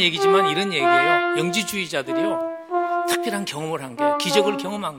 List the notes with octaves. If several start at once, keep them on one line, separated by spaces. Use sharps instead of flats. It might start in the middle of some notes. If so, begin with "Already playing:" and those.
G4
F4
E4
F4
D4
C#4